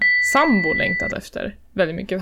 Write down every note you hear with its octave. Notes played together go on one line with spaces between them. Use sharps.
B6